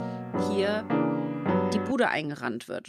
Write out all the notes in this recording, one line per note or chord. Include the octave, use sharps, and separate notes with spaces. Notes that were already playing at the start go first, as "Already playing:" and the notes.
Already playing: B2 F#3 A#3
G2 F#3 B3 D4
C#3 E3 A#3 D4
G2 F#3 B3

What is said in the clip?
hier die Bude eingerannt wird.